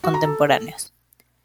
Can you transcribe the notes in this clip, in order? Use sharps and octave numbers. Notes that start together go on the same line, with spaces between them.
F#4
A#5
A4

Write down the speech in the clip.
contemporáneos.